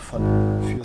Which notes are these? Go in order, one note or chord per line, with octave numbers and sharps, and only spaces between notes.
G#1